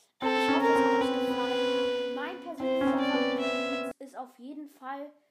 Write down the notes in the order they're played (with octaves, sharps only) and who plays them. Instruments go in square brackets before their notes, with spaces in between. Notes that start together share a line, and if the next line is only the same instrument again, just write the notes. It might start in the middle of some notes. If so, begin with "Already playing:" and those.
[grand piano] C4 [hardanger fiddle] A4
[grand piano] C#4
[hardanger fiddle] A#4
[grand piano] C4
[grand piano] C4 [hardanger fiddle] B4
[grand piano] B3
B3
[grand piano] C4 [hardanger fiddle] C5
[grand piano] C#4
C4
[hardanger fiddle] D5
[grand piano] B3
[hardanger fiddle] E5